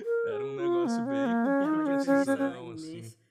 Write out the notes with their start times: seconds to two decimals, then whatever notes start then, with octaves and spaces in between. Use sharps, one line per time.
0.05 A#4
0.32 G#4
0.59 F4
0.86 A#3
1.06 C#4
1.26 A#3
1.46 C#4
1.65 D#4
1.86 C#4
2.06 C#4
2.26 C#4
2.38 C#4